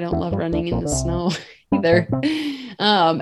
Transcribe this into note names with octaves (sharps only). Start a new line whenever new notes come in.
E2 E3
G2 G3
D2 D3
A#1 A#2
D3
C2 C3
G2 G3
A2 A3
C3 C4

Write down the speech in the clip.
don't love running in the snow either. Um,